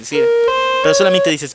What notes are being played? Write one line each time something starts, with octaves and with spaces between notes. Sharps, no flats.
A#4
C5
C#5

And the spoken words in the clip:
decir. Pero solamente dices